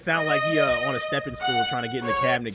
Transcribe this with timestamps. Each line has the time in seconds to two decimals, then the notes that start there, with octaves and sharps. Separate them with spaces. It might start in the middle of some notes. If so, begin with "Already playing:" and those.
0.16 D#5
1.41 F#5
2.04 C#5